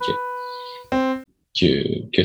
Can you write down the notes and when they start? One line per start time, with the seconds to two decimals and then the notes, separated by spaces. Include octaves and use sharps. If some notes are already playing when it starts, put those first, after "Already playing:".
Already playing: B4
0.92 C4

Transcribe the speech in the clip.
que que,